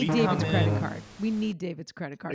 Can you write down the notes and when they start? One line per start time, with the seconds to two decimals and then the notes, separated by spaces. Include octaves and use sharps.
0.09 D#3
0.19 D#3
0.28 D3
0.39 G#2
0.54 G#2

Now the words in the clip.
we David's credit in- card. We need David's credit card.